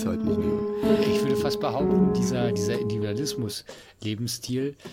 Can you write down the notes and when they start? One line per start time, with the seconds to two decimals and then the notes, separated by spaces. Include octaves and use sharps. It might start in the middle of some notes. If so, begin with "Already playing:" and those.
Already playing: A3
0.27 G#3
0.83 A3
0.88 G#3
1.80 F#3
1.89 G#3
1.99 F#3
2.41 G#3